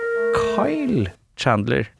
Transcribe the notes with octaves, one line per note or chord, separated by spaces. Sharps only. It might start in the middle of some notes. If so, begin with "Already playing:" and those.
Already playing: A#4
A3
A3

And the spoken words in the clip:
Kyle Chandler.